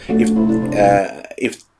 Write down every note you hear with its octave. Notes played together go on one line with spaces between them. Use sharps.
A3 D4 F#4
C3 E4
D4
C3